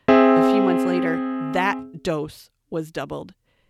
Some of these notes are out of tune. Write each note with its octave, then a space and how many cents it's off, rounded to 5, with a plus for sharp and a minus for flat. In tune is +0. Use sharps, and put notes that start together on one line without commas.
C4 +0 G#4 -5 E5 +0